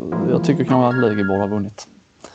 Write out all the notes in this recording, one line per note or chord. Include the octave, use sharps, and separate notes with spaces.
E3 F3 G#3 A#3 E4 F4
A3 B3 A4 A#5 C#6
F6 G#6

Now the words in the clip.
jag tycker kanske att Lugi borde ha vunnit.